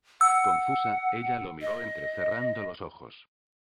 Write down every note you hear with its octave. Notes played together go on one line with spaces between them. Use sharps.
F#5 E6
D#5